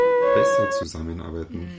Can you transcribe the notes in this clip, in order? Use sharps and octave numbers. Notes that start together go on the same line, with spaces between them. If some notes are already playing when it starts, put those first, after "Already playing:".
Already playing: B4
C#5